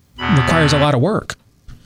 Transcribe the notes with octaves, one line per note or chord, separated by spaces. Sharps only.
E2 B2 B3 B5